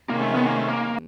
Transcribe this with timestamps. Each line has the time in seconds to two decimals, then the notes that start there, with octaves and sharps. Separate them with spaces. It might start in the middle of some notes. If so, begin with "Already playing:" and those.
0.09 C3 D#3 G#3 A#3 C#4
0.21 A3
0.35 B3
0.47 A#3
0.57 A3
0.68 A#3